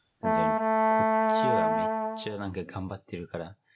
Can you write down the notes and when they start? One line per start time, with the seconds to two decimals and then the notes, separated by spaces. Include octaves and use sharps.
0.24 A3
0.59 A3